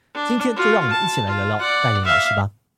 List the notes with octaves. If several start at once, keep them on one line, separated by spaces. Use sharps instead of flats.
D4
F4 F#4
A5
F4
D5 F#5
E5 F5